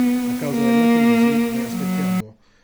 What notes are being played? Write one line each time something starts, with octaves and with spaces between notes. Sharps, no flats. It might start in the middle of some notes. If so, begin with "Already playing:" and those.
Already playing: B3
A#3
F#3